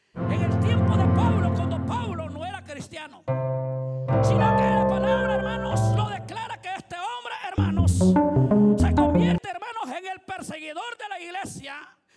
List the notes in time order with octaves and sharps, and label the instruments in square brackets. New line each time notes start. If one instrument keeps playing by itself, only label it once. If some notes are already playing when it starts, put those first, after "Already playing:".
[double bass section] F#2 A2 C3 F3 A3 A#3
[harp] C3
[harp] C2 A2 C3 [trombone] C5
[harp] D#5 A5 G#6
G6 G#6
A2
[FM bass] G2
F2
F#3
D4
C3
G#3
E2
D4
F3